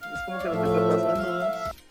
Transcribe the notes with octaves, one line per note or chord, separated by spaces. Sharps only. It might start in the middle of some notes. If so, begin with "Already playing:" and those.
Already playing: F5
C#5
D5
A2 F3 A3 E5
F5
E5